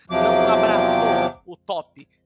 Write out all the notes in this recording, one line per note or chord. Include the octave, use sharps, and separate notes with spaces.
E2 C3 F3 F#3 D6